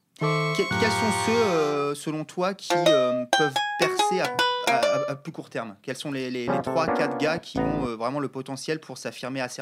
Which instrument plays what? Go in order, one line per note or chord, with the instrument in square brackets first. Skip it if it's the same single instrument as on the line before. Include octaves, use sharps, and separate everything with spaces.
[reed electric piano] D#3 A4 D6 [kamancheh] C5 E5 [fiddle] C#6
[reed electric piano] F#2 A2 F#6 [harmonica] F3 G4 F5 [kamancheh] A#5
[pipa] F3
D#5
G5
G#5
F#4
G#4
B3
B4
A#3
D5
[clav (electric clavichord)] C#3 F3 G3 C#4
C3 A4
A#3 B3 C#4 D4 F4
A1 B3 A#5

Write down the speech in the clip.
quels sont ceux, euh, selon toi, qui peuvent percer à, plus court terme? Quels sont les, les, les 3-4 gars qui ont vraiment le potentiel pour s'affirmer assez